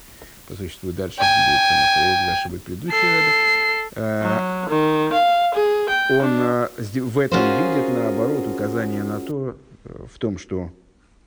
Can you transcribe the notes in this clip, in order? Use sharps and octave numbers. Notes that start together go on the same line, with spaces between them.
G5 G#5
A4 C7
F#3
D#3
F5
G#4
G5
D4
C#4 F4 F#4 G#4 A#4 C5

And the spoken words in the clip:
По существу дальше будет, дальше будет предыдущий Рэбе. Э, он э, в этом видит, наоборот, указание на то, э, в том, что